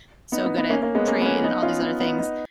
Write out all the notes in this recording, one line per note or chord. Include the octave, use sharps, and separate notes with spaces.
B3 D#4
B3 D#4
B3 D#4
A#3 C#4
A#3 C#4
G#3 B3
A#3 C#4
B3
A#3 C#4
B3 D#4
C#4 F4
B3 D#4
B3 D#4
B3 D#4